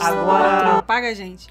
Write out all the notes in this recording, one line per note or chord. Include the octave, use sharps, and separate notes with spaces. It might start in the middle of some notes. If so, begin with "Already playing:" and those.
Already playing: G3
B4
D4
A4
G3 F#4
G4
G3 A4